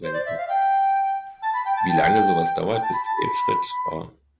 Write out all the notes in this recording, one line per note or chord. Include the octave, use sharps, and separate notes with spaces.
C5
D5
E5
F5
G5
A5
B5
G5
A5
G5
G5
A5
B5
A5
B5